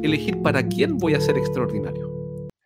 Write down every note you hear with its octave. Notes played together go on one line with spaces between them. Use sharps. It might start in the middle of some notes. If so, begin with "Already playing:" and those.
Already playing: C#2 A3 F4
A2 G#4
F3 F#4
A2
F#3 F4
D2
D3 A4
B4
A4
B4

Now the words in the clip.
elegir para quién voy a ser extraordinario.